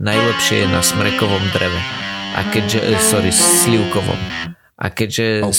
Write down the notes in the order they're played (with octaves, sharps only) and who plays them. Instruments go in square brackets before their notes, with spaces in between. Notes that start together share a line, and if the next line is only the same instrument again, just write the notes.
[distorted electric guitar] F3 [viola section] C#4
[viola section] C4
[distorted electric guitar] G3
F3
F3
F#3
F3
C3
G#2
G2
[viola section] G#3
[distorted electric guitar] F#2 [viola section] A3
[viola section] F3
[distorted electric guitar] E2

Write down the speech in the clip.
najlepšie je na smrekovom dreve. A keďže, eh, sorry, slivkovom. A keďže okay.